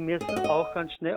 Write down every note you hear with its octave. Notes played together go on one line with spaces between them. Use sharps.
G#4
D#5
F#4
D#5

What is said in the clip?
müssen auch ganz schnell